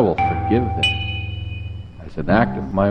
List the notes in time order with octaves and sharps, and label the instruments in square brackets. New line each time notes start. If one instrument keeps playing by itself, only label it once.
[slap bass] E2 G#2 [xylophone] G5
[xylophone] D#7 F#7
[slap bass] C2